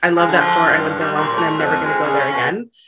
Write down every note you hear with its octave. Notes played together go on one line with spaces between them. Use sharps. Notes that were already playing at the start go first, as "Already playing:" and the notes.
G#3
D3
F3
G2
G3
A#2
A3
F2
G#3
C#3
C#4
B2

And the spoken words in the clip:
i love that store i went there once and i'm never going to go there again